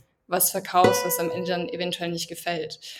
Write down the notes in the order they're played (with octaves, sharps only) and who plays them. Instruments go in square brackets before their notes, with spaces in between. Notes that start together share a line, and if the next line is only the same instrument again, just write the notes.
[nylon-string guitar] B4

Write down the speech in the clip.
was verkaufst, was am Ende dann eventuell nicht gefällt.